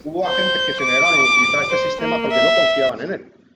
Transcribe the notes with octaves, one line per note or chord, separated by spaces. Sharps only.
C5 G6
D6
C5
A#3
E5